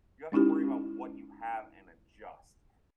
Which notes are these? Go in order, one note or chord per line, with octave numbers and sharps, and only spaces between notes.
G#3 C#4 D#4 E4 G4